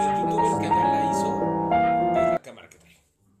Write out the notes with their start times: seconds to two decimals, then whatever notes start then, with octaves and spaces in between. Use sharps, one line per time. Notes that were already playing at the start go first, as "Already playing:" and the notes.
Already playing: G3 G#5
0.23 E3
0.38 A#5
0.52 G#2
0.71 A#5
0.82 C#4 G#5
1.12 G3
1.42 E3
1.70 A#3 F5
2.00 F3
2.16 E5